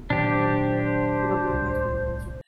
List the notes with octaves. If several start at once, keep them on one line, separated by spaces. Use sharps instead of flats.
A#2 D#3 F#3 D4 G4 C5
D1 C2